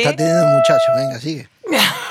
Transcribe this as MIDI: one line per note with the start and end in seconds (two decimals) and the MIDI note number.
0.20 1.12 76